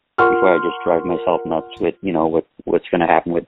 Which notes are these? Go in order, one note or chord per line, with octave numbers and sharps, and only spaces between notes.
F4 A#4 F#5 C6 C#6 F6